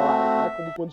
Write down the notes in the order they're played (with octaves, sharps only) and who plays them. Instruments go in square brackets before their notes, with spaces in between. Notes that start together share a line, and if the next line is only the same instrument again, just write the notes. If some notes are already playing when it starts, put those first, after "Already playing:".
Already playing: [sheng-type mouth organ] A3 C4 F#4 E5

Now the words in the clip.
live, né? Como quando